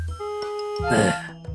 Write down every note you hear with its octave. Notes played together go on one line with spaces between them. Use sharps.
G#4
F5 A5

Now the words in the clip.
哎，